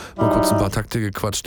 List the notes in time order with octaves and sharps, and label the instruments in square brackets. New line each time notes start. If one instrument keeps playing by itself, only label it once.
[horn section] F#3 G3 D#4 E4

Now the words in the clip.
mal kurz ein paar Takte gequatscht.